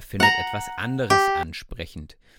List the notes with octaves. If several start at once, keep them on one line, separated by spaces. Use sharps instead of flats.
F#5 A#5
G4